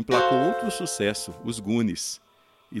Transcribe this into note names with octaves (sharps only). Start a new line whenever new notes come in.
F#4 A4 C5 F5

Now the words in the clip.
emplacou outro sucesso, Os Goonies. E